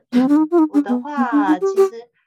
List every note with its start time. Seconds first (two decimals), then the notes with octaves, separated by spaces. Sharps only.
0.13 B3
0.21 C4
0.29 D4
0.36 D#4
0.51 F4
0.59 D#4
0.74 D4
0.88 B3
1.17 B3
1.32 D4
1.47 D#4
1.61 G4
1.77 G4